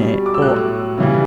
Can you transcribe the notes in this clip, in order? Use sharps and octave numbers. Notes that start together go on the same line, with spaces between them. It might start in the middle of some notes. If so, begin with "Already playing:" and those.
Already playing: B2 G3
D6
E6
A2 F#3 F#6
C#3 E3 G3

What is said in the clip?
it, or